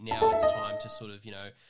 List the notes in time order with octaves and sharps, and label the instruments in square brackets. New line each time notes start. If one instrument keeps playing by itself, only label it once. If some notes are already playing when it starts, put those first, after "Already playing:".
[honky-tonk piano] A5
A4
E5
D#5